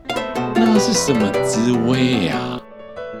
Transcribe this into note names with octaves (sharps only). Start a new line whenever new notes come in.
F5
A3 C5 E5
B2 A4 C5
B2 F4 A4
A4
B2 G4 B4
F2 B4
A4
G3
G4 B4
C3 B4 D5
G3
E2
C4
E2
B2